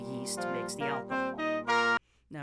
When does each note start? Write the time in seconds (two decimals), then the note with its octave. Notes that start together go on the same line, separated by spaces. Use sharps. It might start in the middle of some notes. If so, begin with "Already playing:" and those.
Already playing: A#2 G3
0.35 F3 F4
0.78 A#3 A#4
1.08 C4 C5
1.37 D#4 D#5
1.67 A#2 A#3 A#4